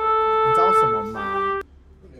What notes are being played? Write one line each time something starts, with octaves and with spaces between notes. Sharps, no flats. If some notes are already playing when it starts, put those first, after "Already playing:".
Already playing: A4
G4
G4